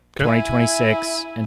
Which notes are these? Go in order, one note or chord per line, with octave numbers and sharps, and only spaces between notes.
E4 G#5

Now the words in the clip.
Okay. 2026 and